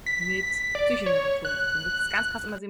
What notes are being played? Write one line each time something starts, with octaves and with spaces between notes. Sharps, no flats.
B6
D5
C#5
F#6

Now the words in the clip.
mit psychischen Symptomen zu tun. Wo ich das ganz krass immer sehe.